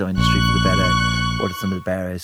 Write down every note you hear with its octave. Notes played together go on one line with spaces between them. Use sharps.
A#1 C#6 F#6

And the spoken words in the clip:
our industry for the better? What are some of the barriers?